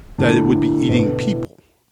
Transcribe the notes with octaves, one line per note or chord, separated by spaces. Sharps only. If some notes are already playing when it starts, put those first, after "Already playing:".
A2 D3 D4
A2
B2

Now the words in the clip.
that it would be eating people,